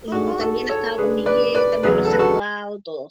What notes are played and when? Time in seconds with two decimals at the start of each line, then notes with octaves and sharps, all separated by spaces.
0.12 G#2 G#3 D4 F#4
0.41 F#4 A4
0.69 A4 C#5
0.97 C#3 G#3 D4 G#4 B4
1.26 B4 D5
1.55 B4 D5
1.83 E2 C#3 F#3 G#4 B4
2.05 A4
2.13 B4
2.19 F#4 A4